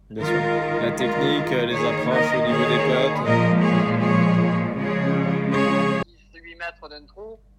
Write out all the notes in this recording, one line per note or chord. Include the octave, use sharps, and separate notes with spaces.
D#3 G#3 F4 A#4
F4 A#4
D#3 A#3 G#4 C#5
A#4 D#5
G#4 C#5
A#2 F3 G#3 A#4 D#5
G#4 C#5
G#4 C#5
C#3 F3 G#3 G#4 C#5
G#4 C#5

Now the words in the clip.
Bien sûr. La technique, euh, les approches au niveau des potes. euh, C'est-à-dire ouais. que nous, quand on se retrouvait euh, à 10, 8 mètres d'un trou,